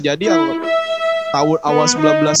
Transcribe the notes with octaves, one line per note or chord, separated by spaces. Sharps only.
E4
E5
B3
D#4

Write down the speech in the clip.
jadi yang tahun awal 19